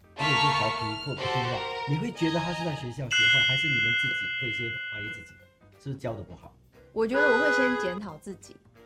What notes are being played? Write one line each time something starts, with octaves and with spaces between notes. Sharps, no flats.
A3 A#3 A5 C#6 F6 B6
F6
F#4 G4 A4 C5
A#4
D#5 G#5 A#5
F#6 C7 E7 F#7
G#4 B4